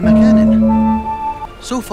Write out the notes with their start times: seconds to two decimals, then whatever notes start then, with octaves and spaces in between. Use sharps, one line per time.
0.03 D2 A3 D#5
0.46 C#5
0.68 A5